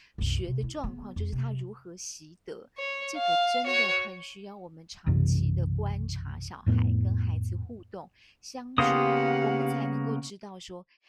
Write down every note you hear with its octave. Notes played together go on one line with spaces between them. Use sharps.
C2 F#2
C3
D#4 E4
C#3 B3
F2
C3
C#5
F5
F#4 C#5
B1 F#2 C3 E3
F2 A2 B3
C#3 A#3 B3 G4 F5 F#5 C6 D#6